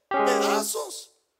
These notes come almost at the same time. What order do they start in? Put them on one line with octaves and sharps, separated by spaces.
G4 C#4 G#4 G#3